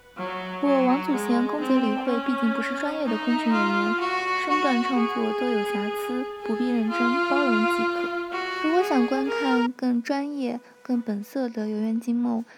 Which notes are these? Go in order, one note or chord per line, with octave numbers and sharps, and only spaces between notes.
F#3
F#3
G#3
C4
C#4
D#4
F4
F#4
F#4
G#4
G#4
F4
F#4
G#4
A#4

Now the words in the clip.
我王祖贤、宫泽理惠毕竟不是专业的昆曲演员，身段创作都有瑕疵，不必认真，包容即可。如果想观看更专业、更本色的《游园惊梦》，